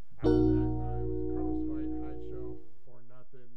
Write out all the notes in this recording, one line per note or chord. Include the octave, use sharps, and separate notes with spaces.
A#1 A#2 D#4 F#4 A#4 F#5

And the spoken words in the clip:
After that, uh, it was the Carlos Hyde, show or nothing.